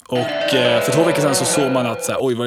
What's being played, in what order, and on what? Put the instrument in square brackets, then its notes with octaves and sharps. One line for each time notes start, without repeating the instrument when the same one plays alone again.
[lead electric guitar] D#3 [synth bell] E5
[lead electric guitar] D3 [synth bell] E5
[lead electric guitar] D#3 [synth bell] D5
[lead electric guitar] F3 [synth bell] C#5
[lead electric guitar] G3 [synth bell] B4
[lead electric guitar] G#3
A3
G3
F#3
F#3
F3
D#3
[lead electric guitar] E3 [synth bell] C5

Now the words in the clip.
Och eh, för två veckor sedan så såg man att så här, oj, vad är